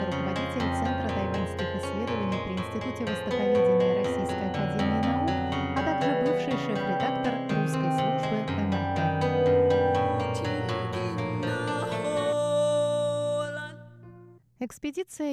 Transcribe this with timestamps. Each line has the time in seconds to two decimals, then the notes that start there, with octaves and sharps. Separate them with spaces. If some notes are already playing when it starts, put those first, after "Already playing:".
Already playing: F2 F3
0.11 C#3
0.36 G#3
0.60 F2
0.85 F3
1.09 A#2
1.34 G#3
1.59 F3
1.83 C#4
2.07 A#2
2.32 G#3
2.57 A2
2.81 G#3
3.07 F3
3.31 B3
3.55 A2
3.80 G#3
4.04 F2
4.29 F#3
4.54 D3
4.79 F2
5.03 F2
5.28 F#3
5.52 C#3
5.77 G3
6.01 E3
6.26 B3
6.51 C#3
6.75 G3
7.00 C3
7.24 G#3
7.49 D#3
7.74 C4
7.98 C3
8.23 G#3
8.48 F#2
8.72 G3
8.96 D#3
9.21 B3
9.46 F#2
9.70 G3
9.94 A2
10.20 A#3
10.44 F#3
10.69 A2
10.93 A2
11.18 A#3
11.43 F3
11.67 D4
11.92 A3
12.17 F#4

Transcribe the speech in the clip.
и руководитель Центра тайваньских исследований при Институте востоковедения Российской академии наук, а также бывший шеф-редактор русской службы МРТ. Экспедиция